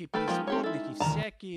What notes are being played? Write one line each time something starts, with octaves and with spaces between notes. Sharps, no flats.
A3 A4 B4 G5 F6
F3 G#3 A#3 C#4 D#4 G4
C4 G4 C#5
E4 A4
E1 D2 D#3 A5 A#5